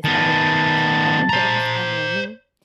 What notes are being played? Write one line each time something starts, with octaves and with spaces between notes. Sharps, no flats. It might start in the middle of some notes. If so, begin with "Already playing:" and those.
D#3 B3 A5
C5 A#5